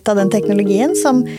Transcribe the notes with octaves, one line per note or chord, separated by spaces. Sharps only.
D#3 A#3 F4 A#4
A#4
D#4 G#4
D#4 G#4
D#4 G#4
D#3 A#3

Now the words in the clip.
ut av den teknologien som,